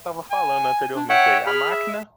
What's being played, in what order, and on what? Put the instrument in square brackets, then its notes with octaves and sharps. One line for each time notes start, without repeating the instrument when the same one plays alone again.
[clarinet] G#5
D4
[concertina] C#5 E5 G5 [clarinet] F#5
[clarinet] G#4 [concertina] B5 F6
[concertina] E5